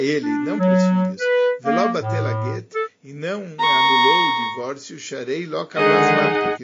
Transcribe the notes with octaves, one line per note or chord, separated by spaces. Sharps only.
D4
F#3
B4
A#3
A2
A4
A#5 C#6
D3 D#3 G#3 D#4 G#4 D#5 F#5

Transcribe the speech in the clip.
ele, não para os filhos. Get, e não anulou o divórcio, sharei lo kavazman, porque